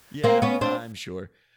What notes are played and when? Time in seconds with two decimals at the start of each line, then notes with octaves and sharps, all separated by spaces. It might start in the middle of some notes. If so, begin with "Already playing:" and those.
0.24 A#3 C4
0.42 B3 C#4
0.61 C4 D4